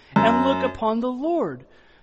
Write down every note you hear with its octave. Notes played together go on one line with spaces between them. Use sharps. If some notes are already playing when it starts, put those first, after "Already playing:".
F#2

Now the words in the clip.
and look upon the Lord.